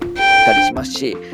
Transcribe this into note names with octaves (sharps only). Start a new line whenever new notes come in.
G5